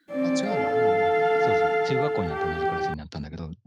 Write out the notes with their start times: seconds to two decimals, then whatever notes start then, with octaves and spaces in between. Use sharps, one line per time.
0.11 C4 D5
0.51 A4 F5
2.30 G4